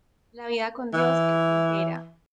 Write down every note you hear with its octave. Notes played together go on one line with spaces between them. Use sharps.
E3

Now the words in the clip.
La vida con Dios es ligera.